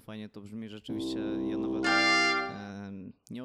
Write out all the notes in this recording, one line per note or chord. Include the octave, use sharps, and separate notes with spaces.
C2
G4 D5 F5